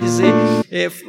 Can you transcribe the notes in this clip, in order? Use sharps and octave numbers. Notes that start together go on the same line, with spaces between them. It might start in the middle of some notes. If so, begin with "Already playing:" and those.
Already playing: A#2
A3 D4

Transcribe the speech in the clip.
dizer: é,